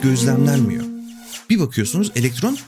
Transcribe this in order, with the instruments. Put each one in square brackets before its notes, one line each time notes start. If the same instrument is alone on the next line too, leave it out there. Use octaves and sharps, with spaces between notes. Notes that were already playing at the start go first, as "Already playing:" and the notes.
Already playing: [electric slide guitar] F#3 B3 F#4
[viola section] A#3
B3